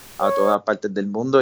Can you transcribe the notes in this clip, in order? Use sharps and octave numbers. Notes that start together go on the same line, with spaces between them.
C#5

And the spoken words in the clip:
a todas partes del mundo.